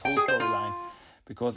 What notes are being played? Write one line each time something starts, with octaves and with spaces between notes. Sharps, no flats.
G5
G#4
C5
F4